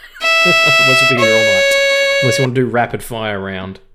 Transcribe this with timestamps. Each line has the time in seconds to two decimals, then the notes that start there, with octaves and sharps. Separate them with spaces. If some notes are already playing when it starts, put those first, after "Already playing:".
0.22 E5
1.19 C#5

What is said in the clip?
Otherwise, we'll be here all night. Unless you want to do rapid fire round.